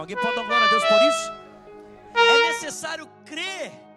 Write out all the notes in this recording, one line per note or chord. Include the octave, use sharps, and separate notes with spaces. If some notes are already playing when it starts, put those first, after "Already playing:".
B4
D5
E5
A#4